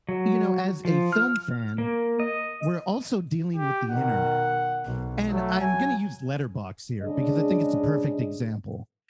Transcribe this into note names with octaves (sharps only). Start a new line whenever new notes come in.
F#3
F3
F6
A#3
D#5
G4
B2 D#3 F#5
B1
F#3 A3
G#5
C#3 G#3 D4 D#5